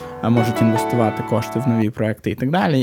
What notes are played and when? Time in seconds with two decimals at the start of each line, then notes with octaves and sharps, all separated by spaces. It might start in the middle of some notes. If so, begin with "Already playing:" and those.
Already playing: E2 D3 B3
0.36 A2 F#3 D4 F#4 F#5
0.56 E4 E5
0.76 A4 A5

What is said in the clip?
можуть інвестувати кошти в нові проекти і так далі.